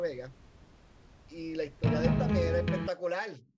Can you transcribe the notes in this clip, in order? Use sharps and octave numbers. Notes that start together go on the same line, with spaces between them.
A#2 E3 A#3
B1 D#3 G#3
F2 G#3
E3